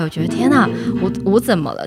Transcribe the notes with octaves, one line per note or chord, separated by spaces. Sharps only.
A2 E3 G#3 B3 E4
E4
F4
A#2 F3 G#3
A#4
C#2 B2 G3 A#3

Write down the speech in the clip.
我觉得天哪，我我怎么了？